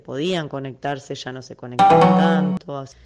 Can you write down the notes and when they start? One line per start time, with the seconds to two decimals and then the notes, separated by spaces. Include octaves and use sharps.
1.79 G3
1.90 E3
2.01 F#3